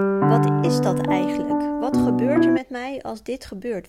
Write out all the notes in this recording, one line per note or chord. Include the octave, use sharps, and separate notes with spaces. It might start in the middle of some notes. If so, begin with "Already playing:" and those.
Already playing: G3
D3
B3
D4
D4
B2
E4